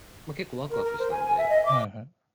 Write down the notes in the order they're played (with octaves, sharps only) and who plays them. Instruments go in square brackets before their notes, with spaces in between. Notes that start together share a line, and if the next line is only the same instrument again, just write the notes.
[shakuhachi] A#4
A#4
C5
G#5
G#5
E5
D#5
D6